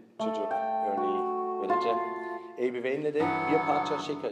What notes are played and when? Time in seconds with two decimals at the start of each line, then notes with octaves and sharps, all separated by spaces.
0.19 A3
0.51 G5
0.97 F#4
1.69 F4
3.20 G2 E3 F#3 B3 A4 B4 F#5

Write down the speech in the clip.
çocuk örneği vereceğim. Ebeveynlerden bir parça şeker